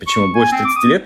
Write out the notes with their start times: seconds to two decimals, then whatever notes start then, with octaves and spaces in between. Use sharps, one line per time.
0.07 C#6
0.35 G#5
0.52 C4
0.65 D6
0.76 D#6